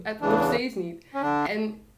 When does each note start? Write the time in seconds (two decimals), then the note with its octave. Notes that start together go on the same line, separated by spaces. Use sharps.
0.21 E2 C#3 E3 D4
1.14 C#4
1.22 D3 D4